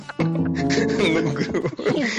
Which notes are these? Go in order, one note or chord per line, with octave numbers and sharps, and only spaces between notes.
E3
F2
C#3
A3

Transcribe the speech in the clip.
no grupo.